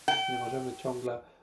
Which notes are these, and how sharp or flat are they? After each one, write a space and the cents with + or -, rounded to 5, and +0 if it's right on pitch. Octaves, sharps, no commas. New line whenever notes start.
G5 -35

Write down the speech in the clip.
Nie możemy ciągle